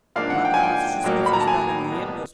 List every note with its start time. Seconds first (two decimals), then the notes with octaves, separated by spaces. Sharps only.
0.16 G#2 F3 A#3 D4 F5
0.30 F#5
0.45 G5
0.54 G#5
0.63 G5
1.04 A1 A2 F#3 A#3
1.26 B5
1.33 A#5
1.40 A5
1.47 G#5
1.91 C2 B2 G3 B3